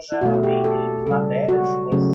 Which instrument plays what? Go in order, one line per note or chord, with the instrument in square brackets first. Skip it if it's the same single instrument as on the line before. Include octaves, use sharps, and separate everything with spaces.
[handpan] E4
B2 A3 F#4
F#4
G4
A4
C#3 G3 A4
F#4
C#3 F#3 A3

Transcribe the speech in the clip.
já li de, de matérias, coisas